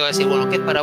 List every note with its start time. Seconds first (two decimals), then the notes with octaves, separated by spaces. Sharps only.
0.11 E3 G3
0.39 C3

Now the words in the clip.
va a decir, bueno, ¿qué es para